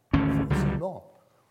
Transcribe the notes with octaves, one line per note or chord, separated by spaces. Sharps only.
G#1 D2 D3 C#4
C#2 D3 F#3 G3